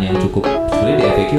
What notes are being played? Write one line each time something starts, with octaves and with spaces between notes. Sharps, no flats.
F#4
F#3 G#4
A3 C#4 G#4
E4
D4 E4
F#4
A4 D5
G#4